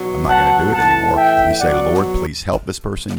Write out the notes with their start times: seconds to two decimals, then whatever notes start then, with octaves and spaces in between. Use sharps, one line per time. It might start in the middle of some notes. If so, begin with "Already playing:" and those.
Already playing: B2 F#3
0.29 F#5 A5
0.72 A2 E3 F#5 A5
1.16 E5 G5
1.60 B2 F#3 D5 F#5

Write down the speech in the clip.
I'm not going to do it anymore. And you say, Lord, please help this person.